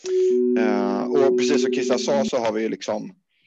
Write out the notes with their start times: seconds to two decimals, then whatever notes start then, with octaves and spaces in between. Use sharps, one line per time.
0.04 F#4
0.30 B3
0.56 D4
0.81 B3
1.07 F#4
1.34 B3
1.59 G4
1.85 A3
2.11 A3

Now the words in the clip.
Eh, och precis som Christian sa så har vi liksom